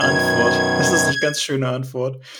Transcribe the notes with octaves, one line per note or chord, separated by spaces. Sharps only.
F#2 B2 D#3 G#6